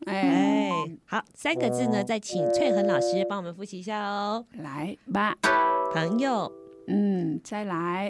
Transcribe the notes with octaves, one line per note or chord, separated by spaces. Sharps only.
C#4
A5
C6
B2
F4 D5
E4 G4 A4 B4 C#5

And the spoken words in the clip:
哎，好，三个字呢，再请翠恒老师帮我们复习一下哦，来吧。朋友，嗯，再来。